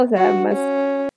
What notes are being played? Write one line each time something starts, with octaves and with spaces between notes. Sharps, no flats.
F#4
C#4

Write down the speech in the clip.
O sea, más